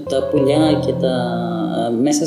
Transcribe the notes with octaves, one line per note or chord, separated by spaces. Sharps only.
F2 C5
C#5
C5
C3 B4
F2 C5
F3